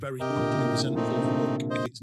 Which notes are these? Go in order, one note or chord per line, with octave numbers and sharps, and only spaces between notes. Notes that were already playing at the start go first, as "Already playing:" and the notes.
C3 G4 A#4 D#5 G5
D3
A#2
C3
A#2
A2
A#2
A2
A#2 A3 C4 D#4
C3
D3
C5 D#5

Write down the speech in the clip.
very quickly resentful of a book if it's